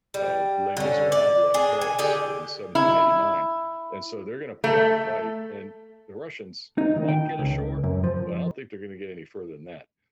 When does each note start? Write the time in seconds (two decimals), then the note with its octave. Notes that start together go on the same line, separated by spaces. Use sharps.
0.14 G3
0.77 D3 C#4
1.12 D5
1.54 D4 G#4
1.81 G#5
1.99 D3 G4 G#4
2.75 E4
4.64 A3
6.78 D#4
6.96 D#3
7.08 G5
7.39 C#2
7.84 F#2
8.04 F3